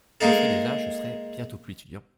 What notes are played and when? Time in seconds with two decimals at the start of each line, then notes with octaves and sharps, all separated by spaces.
0.21 G#3 A#3 D#4 A4